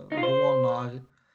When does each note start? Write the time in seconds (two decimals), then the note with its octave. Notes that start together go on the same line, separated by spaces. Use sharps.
0.12 D#4
0.17 F4
0.23 C5